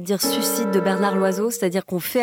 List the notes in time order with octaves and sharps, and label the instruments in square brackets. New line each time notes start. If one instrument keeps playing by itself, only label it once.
[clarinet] G3 [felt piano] C#4 [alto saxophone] A4 [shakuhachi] A#4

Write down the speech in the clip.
de dire, suicide de Bernard Loiseau? C'est-à-dire qu'on fait